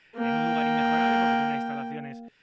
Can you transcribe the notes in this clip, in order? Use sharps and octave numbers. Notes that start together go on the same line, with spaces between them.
A#3 G5